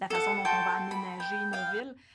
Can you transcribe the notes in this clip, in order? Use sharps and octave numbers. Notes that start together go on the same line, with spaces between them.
A4 F#5
F#4 G5 A5 C6
B5
G5
F5 G5